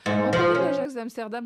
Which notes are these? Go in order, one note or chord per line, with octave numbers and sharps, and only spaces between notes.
G#2
F3
C#4